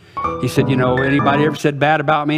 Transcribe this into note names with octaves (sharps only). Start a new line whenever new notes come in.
C#6
E2 D6
C#3 G#3 B3 D4
E2 E6
A6
G#6
C#3 G#3 B3 D4 D6
B5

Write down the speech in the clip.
He said, You know, anybody ever said bad about me?